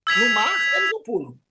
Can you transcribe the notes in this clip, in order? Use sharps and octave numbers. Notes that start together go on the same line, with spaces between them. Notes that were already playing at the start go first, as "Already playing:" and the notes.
E6 G#6 B6 F7